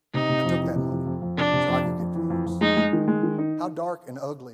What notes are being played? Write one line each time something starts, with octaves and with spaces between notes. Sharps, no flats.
C3 D#4
C3
F2
E3
C3
F2
F2
F2
C3 D4
C3
F2
F2
F2
E3
F2
F2
G#3 D#4
G#3
D#3
G#3
D#3
D#4